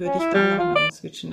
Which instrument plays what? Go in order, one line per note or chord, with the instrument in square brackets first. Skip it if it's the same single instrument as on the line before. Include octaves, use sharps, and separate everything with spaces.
[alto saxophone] C#4
E4
G3
F4
D5